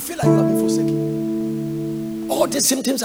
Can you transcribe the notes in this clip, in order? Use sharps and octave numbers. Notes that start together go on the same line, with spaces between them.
D3 A3 E4